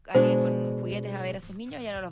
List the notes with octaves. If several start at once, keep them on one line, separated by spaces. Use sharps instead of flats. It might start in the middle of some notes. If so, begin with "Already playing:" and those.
B2 G#3 D4 C5